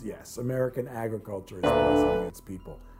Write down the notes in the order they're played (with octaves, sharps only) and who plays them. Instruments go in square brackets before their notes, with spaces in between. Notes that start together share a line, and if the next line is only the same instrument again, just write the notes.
[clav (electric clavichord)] D2 A#2 [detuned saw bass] D4 [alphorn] A4 [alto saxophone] B4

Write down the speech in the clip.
Yes, American agriculture is poisoning its people,